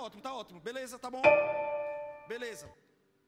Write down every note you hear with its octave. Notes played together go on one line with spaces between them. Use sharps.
D5 A5 D7 D#7